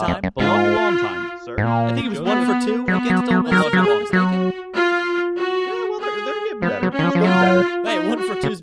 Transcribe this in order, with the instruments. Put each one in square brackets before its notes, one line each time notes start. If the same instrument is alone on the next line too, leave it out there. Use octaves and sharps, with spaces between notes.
[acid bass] F2
F#2
[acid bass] G#2 [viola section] F4
[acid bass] G#2
[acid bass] A#2 [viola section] A#3
[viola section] B3
[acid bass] F#3 [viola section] B3
[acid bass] F#3
F#3
[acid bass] F#3 [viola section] A#4
[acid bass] F#3
[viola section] G#4
[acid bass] F#3 [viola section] F#4
[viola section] F4
F#4
G#4
[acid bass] F3 [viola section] B3
[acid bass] F#3
[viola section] C#4
[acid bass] D#3
F3
F3
[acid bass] F#3 [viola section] F4
[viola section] D#4
F#4
[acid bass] C#3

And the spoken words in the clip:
time. but love you long time, sir. I think he was one for two against Ole Miss, if I'm not long time. mistaken. Yeah, well, they're they're getting better. He's getting One- better. Hey, one for two is